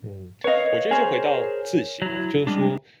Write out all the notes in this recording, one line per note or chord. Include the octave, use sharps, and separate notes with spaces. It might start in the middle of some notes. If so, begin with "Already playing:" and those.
B4 C#5 D#5 F5
G#4 A#4 C5 C#5 G#5
F#3 E4
G3 G#3 D4